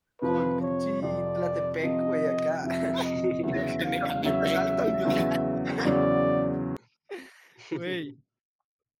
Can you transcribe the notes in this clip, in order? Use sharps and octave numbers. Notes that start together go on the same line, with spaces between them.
F2 C3 F3 B4
C#5
F2 C3 F3 D5
F2 C3 F3 D#5
F2 C3 F3 E5
D#5
E2 C#3 F#3 E5
F5
E2 C#3 F#3 E5
E2 C#3 F#3
E2 C#3 F#3 D5